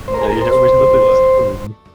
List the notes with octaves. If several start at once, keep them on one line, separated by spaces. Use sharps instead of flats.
C5
A#4
G#4
A#4
C5